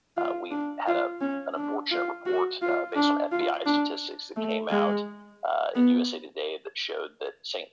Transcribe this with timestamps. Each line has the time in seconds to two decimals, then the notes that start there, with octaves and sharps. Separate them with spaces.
0.17 F4
0.51 D4
0.87 F4
1.21 C#4
1.56 D4
1.91 F4
2.26 F#4
2.62 F4
2.95 D4
3.31 F4
3.66 D4
4.36 A3
4.70 G#3
5.75 B3